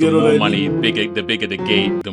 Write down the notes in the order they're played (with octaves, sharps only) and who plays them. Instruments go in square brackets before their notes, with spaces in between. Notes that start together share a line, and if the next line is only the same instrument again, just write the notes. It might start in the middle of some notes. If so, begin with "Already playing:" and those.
[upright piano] C#3
D3
E3
F3
F#3
F3
G3
F3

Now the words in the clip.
to more I mean? money, bigger the bigger the gate, the